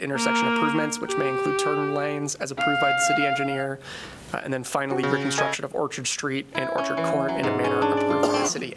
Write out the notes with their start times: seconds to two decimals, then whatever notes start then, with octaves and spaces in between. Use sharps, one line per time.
0.14 A#3 A#4
1.07 G4
2.58 F5
4.90 D4 F#4
5.03 C#3
5.38 A4 D#5 G#5
6.55 E4
6.78 C#4
6.97 E3
7.28 F#3
7.43 G#2
7.64 C#4
7.82 D4
7.97 D5
8.10 F4
8.34 C4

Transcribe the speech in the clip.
intersection improvements, which may include turn lanes as approved by the city engineer, uh, and then finally, reconstruction of Orchard Street and Orchard Court in a manner approved by the city